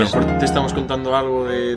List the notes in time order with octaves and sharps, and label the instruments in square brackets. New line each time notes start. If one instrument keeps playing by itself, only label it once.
[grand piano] D#2 C#3 F3 G#3 D#5
F5
F#5
C5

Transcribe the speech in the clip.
lo mejor te estamos contando algo de